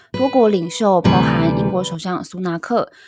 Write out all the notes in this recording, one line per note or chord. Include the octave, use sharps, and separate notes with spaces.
B4
D2 C3 E3 G3 B4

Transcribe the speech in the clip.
多国领袖，包含英国首相苏纳克、